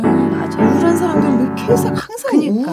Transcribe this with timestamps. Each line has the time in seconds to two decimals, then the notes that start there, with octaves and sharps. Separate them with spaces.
0.04 G2 E3 A3 C#4 F#4
0.59 G2 E3 A3 C#4 F#4
1.14 G2 D3 F#3 A3 C#4
1.68 G2 D3 F#3 A3 C#4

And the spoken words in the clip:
음, 맞아요. 우울한 사람들은 왜 계속 항상 그러니까.